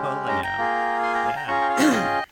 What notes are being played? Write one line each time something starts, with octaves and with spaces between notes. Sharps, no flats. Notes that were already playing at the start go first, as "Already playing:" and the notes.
Already playing: G#3 C#4 G4
G5 A#5
G5 A#5
A#3 F4 G#4
G#5 C6
G5 A#5
F5 G#5
G5 A#5
C#4 F4 G#4 A#5 C#6
G5
C#5 F5
D#5 G5